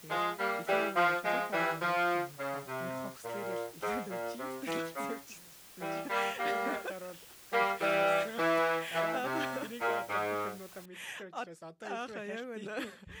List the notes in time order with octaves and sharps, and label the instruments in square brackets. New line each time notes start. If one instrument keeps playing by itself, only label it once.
[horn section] F3 G#3
G3 A#3
E3 G3
F3
F3 G#3
E3 G3
F3
C#3
C3
A#2
G#2
A#2
C3
E3
C#3
E3 G3
G3 A#3
G3 A#3
G3 A#3
E3 G3
E3
E3
C3
A#2
G#2